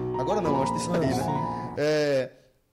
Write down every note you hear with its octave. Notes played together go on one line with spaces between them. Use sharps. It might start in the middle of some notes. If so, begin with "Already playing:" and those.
Already playing: B1 B2
A#5
G#5
A#1 A#2 B5
A#5
B5
A#1 A#2 E5
F#5
G#5
A#5
B5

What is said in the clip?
Agora não, antes de sair, Ah, né? sim, É,